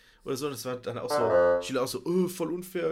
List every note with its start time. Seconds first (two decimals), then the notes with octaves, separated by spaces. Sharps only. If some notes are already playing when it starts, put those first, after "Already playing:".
1.10 D3
1.20 F#2
1.29 F2